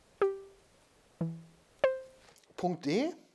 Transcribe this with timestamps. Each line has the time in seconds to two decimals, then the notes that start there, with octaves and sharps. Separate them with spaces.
0.22 G4
1.21 E3
1.84 C5